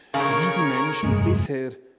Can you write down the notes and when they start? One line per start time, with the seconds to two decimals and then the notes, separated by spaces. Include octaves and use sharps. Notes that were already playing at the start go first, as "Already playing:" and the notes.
0.14 C#3 A#3 D#4 A4 A#4 C#5
1.03 F1 G2 G#3 A3